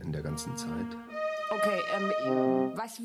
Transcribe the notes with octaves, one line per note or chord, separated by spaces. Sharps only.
A#3
D#5
C3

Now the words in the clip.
in der ganzen Zeit. Okay, ähm, was